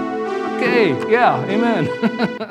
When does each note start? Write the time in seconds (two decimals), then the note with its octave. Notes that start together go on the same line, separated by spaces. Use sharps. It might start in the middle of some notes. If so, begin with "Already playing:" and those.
Already playing: A3 C4 E4 F#4
0.25 G4
0.66 F#3 A3 C4 E4 G4 B4
1.48 A3 C4 E4 B4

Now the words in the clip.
okay, yeah, amen.